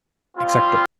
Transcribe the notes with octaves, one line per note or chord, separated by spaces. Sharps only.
G3 C4 F4